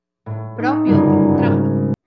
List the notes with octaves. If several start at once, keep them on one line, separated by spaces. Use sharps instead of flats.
A2
D#4 A4
G1 F#2 C#3
G#1